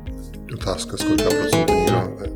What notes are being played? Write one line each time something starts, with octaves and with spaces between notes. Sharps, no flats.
D#4
A3
D4
E3
G#4
A#2